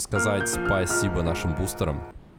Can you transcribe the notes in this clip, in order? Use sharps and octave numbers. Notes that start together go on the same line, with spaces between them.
A#3 F6
G6
F3
F6
G#2 F6
G#2